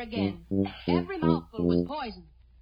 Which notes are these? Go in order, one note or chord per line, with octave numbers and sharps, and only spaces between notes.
G2
G2
F2
E2
F2